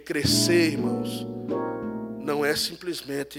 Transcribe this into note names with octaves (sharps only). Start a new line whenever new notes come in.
A#2 G#3 D4 E4
F#3 A#3 B3 F#4 A4
C4 D#4 F4 G4 A#4 C#5
A3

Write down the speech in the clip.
crescer, irmãos, não é simplesmente